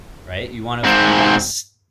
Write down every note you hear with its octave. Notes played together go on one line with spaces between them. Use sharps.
G#2 C4